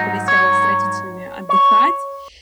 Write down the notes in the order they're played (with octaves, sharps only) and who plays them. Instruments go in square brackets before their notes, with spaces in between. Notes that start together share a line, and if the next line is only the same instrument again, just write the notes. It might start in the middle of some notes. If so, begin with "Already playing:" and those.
Already playing: [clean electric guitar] G#2 F#3 D#4
C#5
C#5